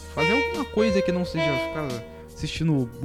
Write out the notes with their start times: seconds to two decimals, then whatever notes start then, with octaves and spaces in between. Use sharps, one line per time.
0.18 A#4
0.78 C5
1.37 E4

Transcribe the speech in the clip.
fazer alguma coisa que não seja ficar assistindo